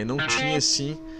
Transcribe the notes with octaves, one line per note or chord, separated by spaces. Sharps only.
D#3
A#2
C4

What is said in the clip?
E não tinha assim